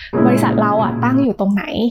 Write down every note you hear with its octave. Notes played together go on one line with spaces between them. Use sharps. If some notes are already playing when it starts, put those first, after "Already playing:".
A#2 C#3 G#3 C#4 E4
B2
A#2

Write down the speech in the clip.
บริษัทเราอะตั้งอยู่ตรงไหน